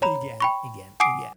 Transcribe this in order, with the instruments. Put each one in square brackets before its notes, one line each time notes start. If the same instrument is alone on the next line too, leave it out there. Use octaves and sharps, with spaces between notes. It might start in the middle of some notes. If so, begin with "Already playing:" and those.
[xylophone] C#5 A#5 B5
G5 B5 C#6
F#5 G#5 D6 D#6 C7 D7